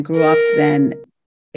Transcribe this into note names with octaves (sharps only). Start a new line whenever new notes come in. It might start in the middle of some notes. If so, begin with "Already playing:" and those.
A#4